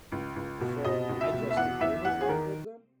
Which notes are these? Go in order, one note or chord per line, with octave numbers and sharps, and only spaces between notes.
C#2
C#2
B2
B2 D#5
C#2
E5
B2
E5
E2 F#5
E2 E5
E2 F#5
G#4
D#3 A#4